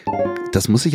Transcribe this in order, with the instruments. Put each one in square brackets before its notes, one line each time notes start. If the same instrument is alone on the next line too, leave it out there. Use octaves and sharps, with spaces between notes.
[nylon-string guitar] A5
F5
C#5
F4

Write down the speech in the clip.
Das muss ich